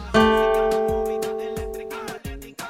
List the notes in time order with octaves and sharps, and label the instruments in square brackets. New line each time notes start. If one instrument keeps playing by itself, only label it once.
[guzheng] A3 G4